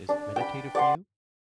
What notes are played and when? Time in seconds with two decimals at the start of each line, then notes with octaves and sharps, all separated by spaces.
0.09 D4
0.36 G5 B5
0.75 D5 F#5 C6